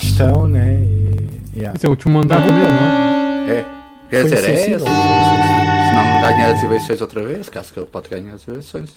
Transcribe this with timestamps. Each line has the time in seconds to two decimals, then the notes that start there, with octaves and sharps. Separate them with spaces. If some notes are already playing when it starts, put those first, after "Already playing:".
0.03 G1
2.30 C#4 D4
4.86 G2 D#3 D4 F#4 G4 A5